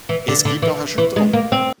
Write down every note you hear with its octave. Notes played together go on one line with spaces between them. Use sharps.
E3
D3
D3
E3
E3
G#3
A#3
C4